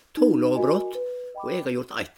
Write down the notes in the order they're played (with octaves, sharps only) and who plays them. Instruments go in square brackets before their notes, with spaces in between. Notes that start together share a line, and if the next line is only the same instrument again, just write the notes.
[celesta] D#4
F#4 A#4 D#5 G#5
B4
D#5 G5 B5 D6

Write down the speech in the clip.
to lovbrudd, og jeg har gjort ett.